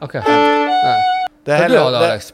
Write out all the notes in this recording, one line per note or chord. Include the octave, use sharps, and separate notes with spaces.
D4 A4
F#5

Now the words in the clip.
Okay. Ever. Nei. Det er heller, du det, Alex?